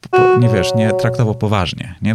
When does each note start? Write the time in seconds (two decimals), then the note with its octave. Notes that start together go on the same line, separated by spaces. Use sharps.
0.13 F#4
0.43 F#3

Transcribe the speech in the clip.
nie wiesz, nie traktował poważnie, nie?